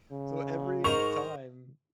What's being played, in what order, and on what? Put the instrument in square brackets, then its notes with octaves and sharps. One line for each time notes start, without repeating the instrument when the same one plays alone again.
[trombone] C#3
[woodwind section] G#2 [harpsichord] A#4 C5 D#5 [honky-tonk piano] C#6 F7